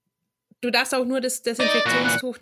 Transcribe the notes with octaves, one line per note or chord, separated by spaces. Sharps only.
D#4 D5 D#5
A#2 E3 F#4
F#5